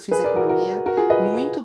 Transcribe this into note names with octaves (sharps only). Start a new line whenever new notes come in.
G#4 B4
A#4 D5
F#4 A#4
F#4 A#4
F#4 A#4
F4 G#4
B4 D#5